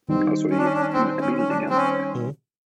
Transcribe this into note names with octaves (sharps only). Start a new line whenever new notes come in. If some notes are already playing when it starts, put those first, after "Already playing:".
D#3 G3 B3 C4 D#4
C#4
D4
C#4
D4
C#4
C4
C#4
C#4
D4
C4
C#4